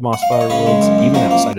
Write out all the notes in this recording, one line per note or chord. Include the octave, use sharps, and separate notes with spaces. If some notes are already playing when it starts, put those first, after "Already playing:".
F#5
F5
D#5
C#5
C#3 G#4 B4
G#3
F#2
F#2
F3 F#4 A#4
A#3